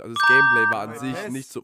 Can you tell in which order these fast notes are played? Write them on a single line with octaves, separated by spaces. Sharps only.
D6 G6 A#5